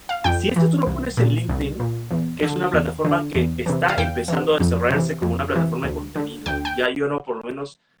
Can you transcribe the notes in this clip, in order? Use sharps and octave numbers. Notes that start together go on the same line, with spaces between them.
F5
F2 G5
E3
C2
A#2
C2
A#2
E2
D3
E2
D3
E2
C3 E3
F5
E2 G5
C3 E3
F2
C3 E3
F2
C3 E3
D2
D3
D2 G5
G5